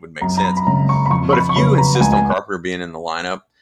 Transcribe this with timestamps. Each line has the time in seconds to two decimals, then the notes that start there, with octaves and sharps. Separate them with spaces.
0.21 F#2 A#5
0.37 A#5
0.44 B5
0.57 B5
0.67 C#3 G#3 A#5
0.89 C#6
1.06 B5
1.10 F2 C#6
1.29 C#6
1.33 B5
1.49 C#6
1.56 C#3 F#3 B3 B5
1.78 A#5
1.95 F#5
2.00 C#2 G#5
2.12 G#5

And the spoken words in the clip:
would make sense. But if you insist on Carpenter being in the lineup,